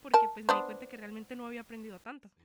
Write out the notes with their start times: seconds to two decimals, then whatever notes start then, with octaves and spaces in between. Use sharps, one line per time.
0.14 A#4 A5
0.49 B3 D4 C5